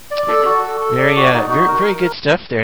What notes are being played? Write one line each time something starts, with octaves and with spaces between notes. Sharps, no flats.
D5
A4
F#4
A4
A4
D5
F#4
D#4
F#4
A#4
A#4